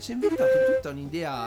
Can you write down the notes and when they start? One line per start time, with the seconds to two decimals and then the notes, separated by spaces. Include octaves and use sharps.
0.22 G#4
0.30 E4
0.37 C5